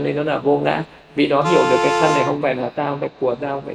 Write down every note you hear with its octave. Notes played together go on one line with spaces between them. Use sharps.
F4 A4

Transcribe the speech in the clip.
nên nó là vô ngã. Vì nó hiểu được cái thân này không phải là tao phải của tao phải